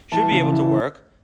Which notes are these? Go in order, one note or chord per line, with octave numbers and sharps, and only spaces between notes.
E3 A5
C#3
E3